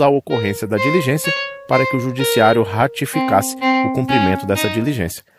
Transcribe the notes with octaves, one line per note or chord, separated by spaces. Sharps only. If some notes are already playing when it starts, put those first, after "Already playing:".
A#4
C5
C#5
C5
A#4
C4
C4
C#4
D#4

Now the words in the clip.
a ocorrência da diligência para que o judiciário ratificasse o cumprimento dessa diligência,